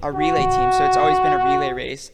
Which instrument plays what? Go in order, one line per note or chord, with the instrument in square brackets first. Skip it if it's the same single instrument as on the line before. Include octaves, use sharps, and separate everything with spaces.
[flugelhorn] F#4